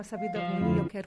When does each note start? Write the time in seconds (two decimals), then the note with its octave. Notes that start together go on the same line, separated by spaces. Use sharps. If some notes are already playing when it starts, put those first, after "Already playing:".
0.15 F5
0.36 F3 F5
0.61 F2 D3 E4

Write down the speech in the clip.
essa vida ruim, eu quero